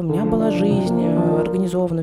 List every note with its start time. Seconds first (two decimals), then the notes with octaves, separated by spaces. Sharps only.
0.09 D3
0.24 F3
0.40 D4
0.54 F3
0.70 C3
0.86 A#3
1.01 D4
1.17 F3
1.31 A#4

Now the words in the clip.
у меня была жизнь, э, организовано